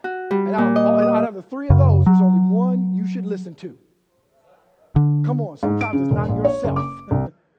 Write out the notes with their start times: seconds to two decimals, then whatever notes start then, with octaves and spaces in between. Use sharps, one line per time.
0.04 F#4
0.31 G3
0.58 A#2
0.76 D#5
1.02 D#6
1.70 F#2 C#3
2.06 F#3
4.96 D3
5.63 G#2
5.81 D7
5.93 C#3
6.11 E1
6.29 A#1
6.45 C#5
6.64 F#1
6.76 D6
7.11 C2